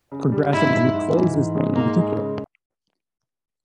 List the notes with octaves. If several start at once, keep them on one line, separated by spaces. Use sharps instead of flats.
C#3
G3
G#2 E4
G#2
G#2
E3
G#2
G#3
G#2 A#3
G#3
C#3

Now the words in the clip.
progress and as we close this one in particular.